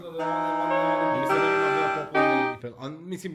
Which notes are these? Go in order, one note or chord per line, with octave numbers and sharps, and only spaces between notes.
E3 D#4
C#5
G3 D4 E4 G4
C#4 D#4 G4